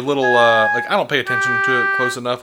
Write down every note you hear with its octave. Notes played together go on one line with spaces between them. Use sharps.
G#5
G4